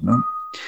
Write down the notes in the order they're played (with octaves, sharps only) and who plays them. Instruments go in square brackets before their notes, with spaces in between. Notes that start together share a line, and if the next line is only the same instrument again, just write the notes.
[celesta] D#6